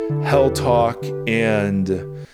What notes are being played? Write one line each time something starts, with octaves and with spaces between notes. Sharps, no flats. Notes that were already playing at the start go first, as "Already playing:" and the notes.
Already playing: E4 A4
D3
A4
E2 G4 B4
D3
G2
D3